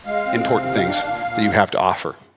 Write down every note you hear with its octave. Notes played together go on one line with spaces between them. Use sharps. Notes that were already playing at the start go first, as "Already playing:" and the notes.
G#3 F5
C4
C3
D#3
D4
A#2
A#2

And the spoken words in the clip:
important things that you have to offer.